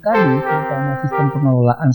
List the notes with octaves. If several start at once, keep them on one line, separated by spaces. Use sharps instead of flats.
C4 G4 A4 C5
G4 A#4
G4 A#4